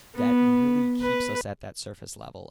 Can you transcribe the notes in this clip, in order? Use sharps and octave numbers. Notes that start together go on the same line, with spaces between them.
B3
B4